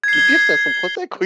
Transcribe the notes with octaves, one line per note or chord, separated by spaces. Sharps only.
G#6 C7 G7